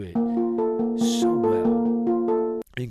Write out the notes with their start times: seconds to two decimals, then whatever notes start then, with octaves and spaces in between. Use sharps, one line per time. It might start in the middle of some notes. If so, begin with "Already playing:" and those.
0.15 A#3
0.37 F4
0.58 A4
0.79 A#3
1.01 A#3
1.22 F4
1.44 A4
1.65 A#3
1.85 A#3
2.07 F4
2.28 A4